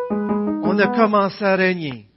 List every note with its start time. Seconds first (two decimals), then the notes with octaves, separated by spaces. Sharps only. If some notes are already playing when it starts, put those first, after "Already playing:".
Already playing: B4
0.10 G#3
0.29 G#3
0.47 D#4
0.65 G#3
0.82 B3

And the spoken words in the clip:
on a commencé à régner.